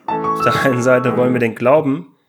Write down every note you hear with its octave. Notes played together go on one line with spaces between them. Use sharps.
E3 A3 C#4 A5
C#6
E6
G#6
A2 E3 G#3 B3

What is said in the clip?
Auf der einen Seite wollen wir den Glauben